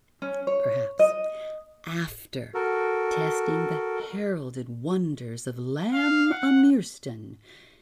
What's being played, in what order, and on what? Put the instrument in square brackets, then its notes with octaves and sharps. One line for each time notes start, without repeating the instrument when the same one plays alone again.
[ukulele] C#4
C#5
D#5
[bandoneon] F#4 A4 A#4
[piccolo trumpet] F5
F#5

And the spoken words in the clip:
Perhaps after testing the heralded wonders of Lamb Amirstan